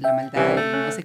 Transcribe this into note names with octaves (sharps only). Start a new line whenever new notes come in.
E5 G5
C2 E3 G3 C#4
A3
C#4 F#6